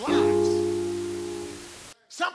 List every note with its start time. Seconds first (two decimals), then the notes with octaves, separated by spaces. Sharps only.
0.07 G2 F4 G#4